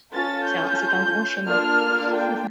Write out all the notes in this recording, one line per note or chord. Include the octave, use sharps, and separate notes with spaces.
C#4 F4 A4 A6
G6
A#3 D4 F4 A4 F6
G5